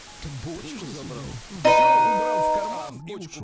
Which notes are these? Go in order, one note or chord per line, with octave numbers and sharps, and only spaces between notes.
D#4 B4